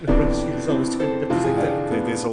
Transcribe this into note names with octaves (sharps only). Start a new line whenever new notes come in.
F2 C3 E3 B3 D4
C4 E4
A4 C5
F2 C3 E3 F4
G#4
D4 F4
B3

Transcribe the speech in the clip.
you know, Rumsfield is always turning it upside Yeah, down. there- all.